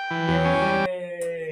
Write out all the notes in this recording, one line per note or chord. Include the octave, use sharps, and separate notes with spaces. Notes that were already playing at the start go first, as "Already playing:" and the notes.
Already playing: G5
E3
E2
C#4
G3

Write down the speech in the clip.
Yesenia.